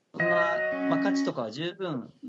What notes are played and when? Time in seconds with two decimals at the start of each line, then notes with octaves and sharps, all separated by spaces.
0.20 F#3 D#5
0.46 F#3
0.72 C#4